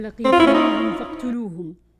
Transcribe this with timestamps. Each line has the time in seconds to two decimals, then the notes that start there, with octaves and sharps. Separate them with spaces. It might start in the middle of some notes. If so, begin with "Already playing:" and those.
0.25 C4
0.32 F4
0.40 E4
0.47 C#4
0.54 D#4